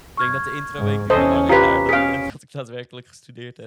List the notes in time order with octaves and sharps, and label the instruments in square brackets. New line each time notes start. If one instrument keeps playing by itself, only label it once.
[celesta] C#6 F6 G#6
[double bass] G#2
[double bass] E2 C#4 [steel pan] A4 C5 D#5
[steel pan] F4 G4 B4 [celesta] A#5 B6
[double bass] C#4 [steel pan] G#4 F5 [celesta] B6 D7